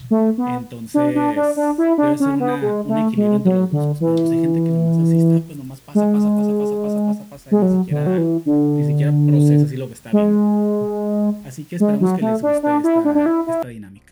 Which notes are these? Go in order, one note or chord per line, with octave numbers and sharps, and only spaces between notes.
A3
B3
D4
D4
D4
D4
E4
D4
C#4
B3
G#3
A3
G#3
F#3
D3
E3
G#3
G#3
F#3
D3
F#3
E3
D3
G#3
G#3
F#3
A3
D4
D4
E4
D4
D4
E4
E4